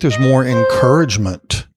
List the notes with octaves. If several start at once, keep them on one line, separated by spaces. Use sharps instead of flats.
D#5
C5